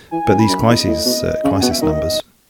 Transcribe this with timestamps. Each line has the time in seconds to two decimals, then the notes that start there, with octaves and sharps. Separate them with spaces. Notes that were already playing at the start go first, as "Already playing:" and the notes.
0.11 E3 G#5
0.30 F#2
0.39 B5
0.49 F#2
0.68 E2 D#5
0.87 A2
1.05 B2
1.44 C#3
1.50 G#5
1.61 B2 F#5
1.71 E5
1.81 D#3 D#5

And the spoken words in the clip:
but these crises, uh, crisis numbers,